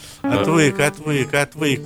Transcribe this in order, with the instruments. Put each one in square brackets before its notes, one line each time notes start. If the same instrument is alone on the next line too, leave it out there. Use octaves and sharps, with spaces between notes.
[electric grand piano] C#4
D4
G3